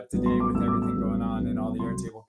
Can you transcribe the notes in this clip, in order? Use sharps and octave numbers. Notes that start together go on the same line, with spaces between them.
A1 G2 F#3 B3
C6
D6
A1 G2 F#3 B3 E6
D6
E6
A1 G2 F#3 B3
A1 G2 F#3 B3
C2 C3 F#3 C6